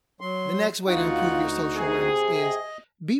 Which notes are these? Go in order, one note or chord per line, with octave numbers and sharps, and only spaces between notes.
F#3 C6
D2 D#4 F4 F#4 F#5
C3 G#4
D#5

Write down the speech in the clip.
The next way to improve your social awareness is be